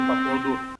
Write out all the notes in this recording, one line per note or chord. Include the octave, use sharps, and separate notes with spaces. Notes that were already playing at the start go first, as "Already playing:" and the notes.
Already playing: C4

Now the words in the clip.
o papel do,